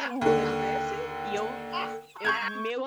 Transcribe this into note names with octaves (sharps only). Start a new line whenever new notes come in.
D#2 D3
C#6 G6 G#6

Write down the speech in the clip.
um modelo desse e eu, eu meio